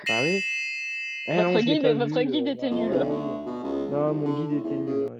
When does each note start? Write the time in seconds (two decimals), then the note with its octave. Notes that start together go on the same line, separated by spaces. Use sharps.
0.06 A#6 C7 D#7 E7 F#7
2.71 F2
2.91 B1
3.10 D2
3.46 B2
3.63 C#2
3.91 F2
4.06 C2
4.25 D3
4.51 A2
4.64 E2
4.86 C#3